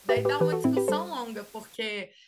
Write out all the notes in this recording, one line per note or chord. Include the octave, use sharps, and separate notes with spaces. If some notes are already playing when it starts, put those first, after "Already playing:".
G4 B4
A2
G4 B4
E3 G4 B4
F#4 A4
A2 C4 E4
G4 B4
G3 A4 C5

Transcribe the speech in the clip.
Daí dá uma discussão longa, porque